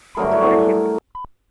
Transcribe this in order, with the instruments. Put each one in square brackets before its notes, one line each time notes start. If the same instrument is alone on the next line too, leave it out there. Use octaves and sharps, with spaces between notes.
[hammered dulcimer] G2 D3 F#3 A3 G#4 A#4
E4 F#4